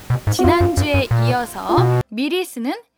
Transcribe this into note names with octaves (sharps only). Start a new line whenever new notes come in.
B2
G#2
F#4
F2 F4
F#2
F#2
F#2
A#2
F4
B2 F#4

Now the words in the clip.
지난주에 이어서 미리 쓰는